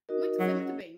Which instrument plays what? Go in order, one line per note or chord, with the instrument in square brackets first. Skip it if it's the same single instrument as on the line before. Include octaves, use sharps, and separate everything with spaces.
[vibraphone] D#4 F#4 A#4 D#5
[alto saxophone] F#3 [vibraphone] C#4 G#4 F#5